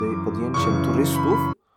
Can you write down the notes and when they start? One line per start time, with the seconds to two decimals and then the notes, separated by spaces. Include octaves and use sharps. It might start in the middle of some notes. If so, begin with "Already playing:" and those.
Already playing: F#2 E3 D6
0.54 F#2 C#3 E3 C#6
1.15 B5
1.30 B5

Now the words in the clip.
podjęciem turystów